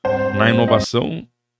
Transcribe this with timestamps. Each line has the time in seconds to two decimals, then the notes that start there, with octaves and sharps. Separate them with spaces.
0.04 G#2 G3 C4 C5
0.36 G#2 G3 C4
0.68 G3 C4 D#5